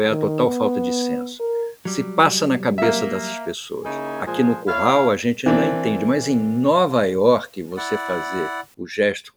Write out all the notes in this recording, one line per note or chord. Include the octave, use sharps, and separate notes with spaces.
D#3
B3
A#4
F#3 G3
A#3 E5
C#3 A#3 D#4 E4 G#5
A#2 F3 G#3 C5 G#5
E4 C#5 F5
E3 A#3 C4 D4
E4 D5 F#5